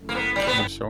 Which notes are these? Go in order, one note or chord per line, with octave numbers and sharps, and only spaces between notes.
A#3
B3
G3
B3